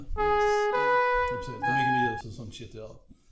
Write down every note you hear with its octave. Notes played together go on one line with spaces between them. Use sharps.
G#4
B4
G#5